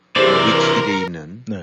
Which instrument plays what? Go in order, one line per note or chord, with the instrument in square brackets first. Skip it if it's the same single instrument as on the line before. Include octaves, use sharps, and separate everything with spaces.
[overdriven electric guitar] C3 E3 [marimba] G4 G#4 C5 [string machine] A#4 [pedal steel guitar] D5